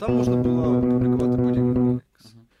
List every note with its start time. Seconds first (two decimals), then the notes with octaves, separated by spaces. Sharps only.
0.08 B2
0.27 B2
0.45 B2
0.64 B2
0.83 B2
1.01 B2
1.19 B2
1.38 B2
1.57 B2
1.76 B2